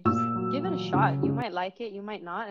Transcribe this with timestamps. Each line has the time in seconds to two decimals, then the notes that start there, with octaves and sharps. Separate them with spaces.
0.05 A#2 E6
0.36 F#3
0.64 F#3
0.94 C#3
1.23 C#3